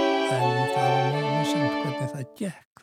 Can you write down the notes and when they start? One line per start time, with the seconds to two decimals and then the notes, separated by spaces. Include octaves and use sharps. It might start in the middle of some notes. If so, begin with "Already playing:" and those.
Already playing: C#4 E4 G4 G5
0.40 C#4 F#4 A4 A5
0.77 G5
1.13 A3 D4 A4 D5
1.50 D5